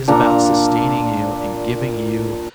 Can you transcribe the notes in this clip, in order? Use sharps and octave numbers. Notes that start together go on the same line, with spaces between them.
A#2 D4 A#5